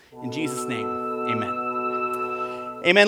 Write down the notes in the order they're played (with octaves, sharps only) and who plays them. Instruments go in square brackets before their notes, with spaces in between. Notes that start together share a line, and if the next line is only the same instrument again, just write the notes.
[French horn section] B2 A4
[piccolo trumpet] E6